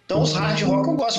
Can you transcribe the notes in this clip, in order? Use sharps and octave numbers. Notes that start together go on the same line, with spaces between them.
D#3
D#3
C4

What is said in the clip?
Então os hard rock eu gosto.